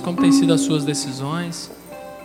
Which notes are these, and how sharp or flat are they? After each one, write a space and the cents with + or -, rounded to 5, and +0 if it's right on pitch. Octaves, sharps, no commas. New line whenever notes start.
C#4 -10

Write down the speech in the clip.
Como têm sido as suas decisões?